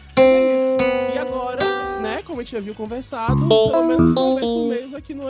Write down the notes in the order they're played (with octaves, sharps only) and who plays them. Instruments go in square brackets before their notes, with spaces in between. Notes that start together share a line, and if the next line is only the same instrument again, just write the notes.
[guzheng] C4
B3
G4
[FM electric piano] C#2
A3
E4
E2
C4
A#3